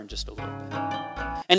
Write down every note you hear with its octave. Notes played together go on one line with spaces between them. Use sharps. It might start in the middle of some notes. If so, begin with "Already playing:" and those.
G#1
G#2 C#3 F#3
E3 C#4 D#4
D5 G5
A#1 E3 B3 C#4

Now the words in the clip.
in just a little bit. And